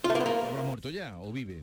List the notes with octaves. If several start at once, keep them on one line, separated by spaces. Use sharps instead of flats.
F4
A3
A#3
B3
A#3